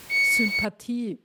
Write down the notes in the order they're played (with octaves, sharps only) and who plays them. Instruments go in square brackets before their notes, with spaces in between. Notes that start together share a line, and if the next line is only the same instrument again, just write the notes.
[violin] C#7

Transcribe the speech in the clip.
Sympathie.